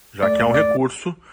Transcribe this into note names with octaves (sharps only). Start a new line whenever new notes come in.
A3 D5
D5